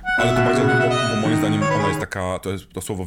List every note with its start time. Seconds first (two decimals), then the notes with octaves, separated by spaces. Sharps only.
0.06 F#5
0.18 B2 E5
0.36 B2
0.54 C#3
0.67 F#5
0.79 E5
0.90 D#5
1.25 D#3
1.61 C#5
1.70 B4
1.79 G#4